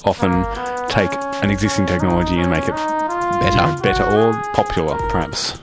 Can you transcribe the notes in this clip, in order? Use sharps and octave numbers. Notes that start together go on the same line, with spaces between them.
A#3
B3
C#4
C#4
D#4
C#4
D#4
F4
F#4
G#4
A#4